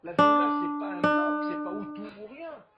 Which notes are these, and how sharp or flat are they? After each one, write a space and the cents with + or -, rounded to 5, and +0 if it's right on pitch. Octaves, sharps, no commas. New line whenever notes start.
D4 -5
D4 +35